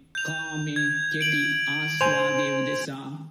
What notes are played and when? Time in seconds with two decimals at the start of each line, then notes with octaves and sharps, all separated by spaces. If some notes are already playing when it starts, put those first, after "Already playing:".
0.15 G6 F7
0.76 G#6
1.21 D7 F#7
2.01 C5 G#5 F7